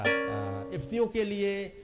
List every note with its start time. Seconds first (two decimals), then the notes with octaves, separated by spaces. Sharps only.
0.05 C#4 A#4 D5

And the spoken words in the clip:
इफ्सियों के लिए,